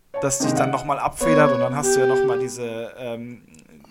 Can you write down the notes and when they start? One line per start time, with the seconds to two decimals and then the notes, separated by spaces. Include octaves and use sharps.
0.14 C#5 A5
0.40 C3 D#3 G#3
0.55 D#5 F5 F#5
1.21 B3 C#5
1.82 G4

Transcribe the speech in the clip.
das dich dann nochmal abfedert und dann hast du ja nochmal diese, ähm,